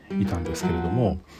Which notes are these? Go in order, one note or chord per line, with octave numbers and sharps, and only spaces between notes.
G3
A#2 D#3
E3 A#3
F#2 F3 F#3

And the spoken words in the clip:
いたんですけれども、